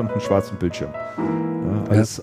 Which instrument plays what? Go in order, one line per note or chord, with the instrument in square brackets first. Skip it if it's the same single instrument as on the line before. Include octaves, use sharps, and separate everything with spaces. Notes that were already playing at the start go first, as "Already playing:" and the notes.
Already playing: [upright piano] A#2 G#3 D#5 E5
B4
C#5
D#5
E5
G#2 E3 A#3 E4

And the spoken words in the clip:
und einen schwarzen Bildschirm. Ne? Alles,